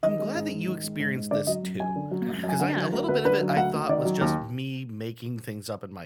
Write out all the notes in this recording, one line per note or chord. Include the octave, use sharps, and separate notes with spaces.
D#3 D#5
G#3
G#2
G#2
D#3
G#3
G#2
G#2
D3 D5
F#3 D#5
F#2
F#2 G#5
D3
F#3
F#2
F#2
G#5
D3 F#5
F#3
D2 A#4
D2 B4
D3 B4
F#3
F5
D2 F#5
D2
D#3 D5
F#3
D#2